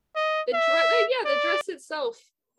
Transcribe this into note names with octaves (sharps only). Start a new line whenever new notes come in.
D#5
E5
D5